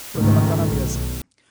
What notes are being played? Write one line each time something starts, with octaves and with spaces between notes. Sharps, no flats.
C#2 G#2 D#3 A3
B1